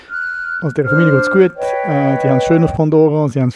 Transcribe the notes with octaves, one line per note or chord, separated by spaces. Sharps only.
F6 F#6
D4 C5 F6
B4 C#5 D#5 G5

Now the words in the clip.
Also der Familie geht's gut, äh, die haben es schön auf Pandora, sie haben das